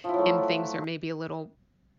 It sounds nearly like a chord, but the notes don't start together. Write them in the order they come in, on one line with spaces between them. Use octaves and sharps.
F3 E4 F#3 A3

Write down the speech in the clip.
and things are maybe a little